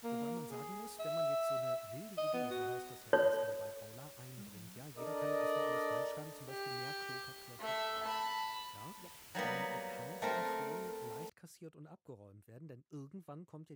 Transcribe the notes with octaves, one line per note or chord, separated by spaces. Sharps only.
A#3
G#4
E5
D#5
B3
F#4
C#5
D4 A4 A#4 D5 D#5
G4
A3 E5
A5 B5
F#3 G3 A#3 B3
A3 C4 A#4